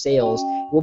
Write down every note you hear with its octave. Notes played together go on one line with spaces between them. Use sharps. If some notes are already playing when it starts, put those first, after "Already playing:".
D#5
F#4
G5
C#4
G5